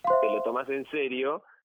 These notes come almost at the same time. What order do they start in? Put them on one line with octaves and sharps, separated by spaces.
F5 C6 C5 E5